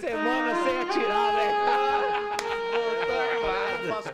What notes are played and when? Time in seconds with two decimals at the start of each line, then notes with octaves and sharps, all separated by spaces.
0.13 D#4
0.52 F4
0.90 G#4
2.42 A#4